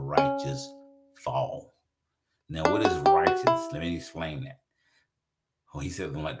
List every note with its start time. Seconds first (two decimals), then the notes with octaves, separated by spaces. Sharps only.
0.17 C#4
2.65 D4
2.85 F#4
3.06 G4
3.27 F#4
3.47 E4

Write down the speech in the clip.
righteous fall. Now, what is righteous? Let me explain that. Oh, he said, don't let